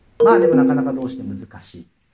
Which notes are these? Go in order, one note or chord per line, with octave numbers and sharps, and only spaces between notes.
A#4
F4
B4
C4